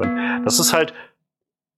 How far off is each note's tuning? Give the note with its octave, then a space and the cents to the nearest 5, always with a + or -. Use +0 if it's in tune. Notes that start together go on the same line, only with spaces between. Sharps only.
B3 -25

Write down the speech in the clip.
Und das ist halt